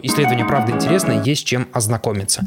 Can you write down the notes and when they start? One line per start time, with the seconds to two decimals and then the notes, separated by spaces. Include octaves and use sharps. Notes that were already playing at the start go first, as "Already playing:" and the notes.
0.09 G#3 D#4
0.24 A2 F#5
0.39 G#3 D#4
0.55 A2 F#5
0.71 E3 G#3 C#4
0.87 A2 E5
1.02 E3 G#3 C#4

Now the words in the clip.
Исследование, правда, интересное, есть чем ознакомиться.